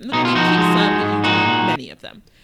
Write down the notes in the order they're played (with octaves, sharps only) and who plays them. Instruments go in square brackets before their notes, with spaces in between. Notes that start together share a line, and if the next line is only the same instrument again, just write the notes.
[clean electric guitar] B2 D#4
F4
F3 D#4 F#4
G#3
G#3
G#2
A#2 D#4 F#4
A#2